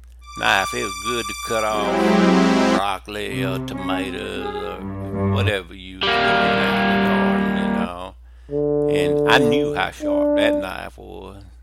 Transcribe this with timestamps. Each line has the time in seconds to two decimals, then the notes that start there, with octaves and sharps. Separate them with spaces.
0.21 D6
1.68 F#3 G#3 C4 E4 G4
3.29 C3
3.72 C#4
4.09 C4
4.42 G#4
4.76 G2
5.13 G2
6.03 G3 A#3
8.51 D3
10.02 D4